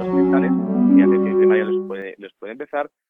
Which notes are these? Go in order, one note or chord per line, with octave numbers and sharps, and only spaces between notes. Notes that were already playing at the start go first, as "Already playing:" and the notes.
Already playing: F#3
C#4
C#4
C4
G3 A3
B3
C#4
F#4